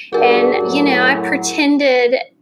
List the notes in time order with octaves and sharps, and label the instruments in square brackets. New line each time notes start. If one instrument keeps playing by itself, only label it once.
[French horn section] G2 F#4 [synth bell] G#4 A#4
[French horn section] F#2 A2 F#3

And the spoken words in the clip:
and you know I pretended